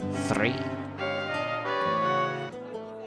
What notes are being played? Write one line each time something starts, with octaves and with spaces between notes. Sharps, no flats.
C3 C#4 G4
C4
G#3 G4 C#5 F5
A#2 D#5
G4 B4 C#5 D5
C#3 F#4 F#5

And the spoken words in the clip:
3.